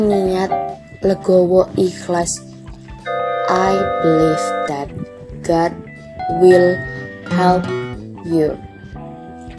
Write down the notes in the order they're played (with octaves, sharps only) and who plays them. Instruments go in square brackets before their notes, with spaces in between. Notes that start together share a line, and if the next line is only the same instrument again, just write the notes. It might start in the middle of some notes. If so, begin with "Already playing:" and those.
[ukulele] D4 E5 F5 G5
G4 C#5 F5 G5
[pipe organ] B4 C5 D5 F5 D#6
[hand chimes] F#5
[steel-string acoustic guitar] C3 [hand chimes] A#6
[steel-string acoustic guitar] F3 D#4 [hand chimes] F6
[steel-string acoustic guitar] B2 F#4